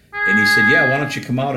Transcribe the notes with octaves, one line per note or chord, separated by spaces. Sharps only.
G#4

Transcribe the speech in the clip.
and he said, "Yeah, why don't you come out?